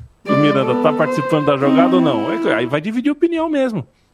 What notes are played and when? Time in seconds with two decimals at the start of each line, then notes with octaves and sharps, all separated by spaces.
0.27 G#3 D5
0.62 B3 A4
1.06 C5
1.62 C4 D#4
1.97 E4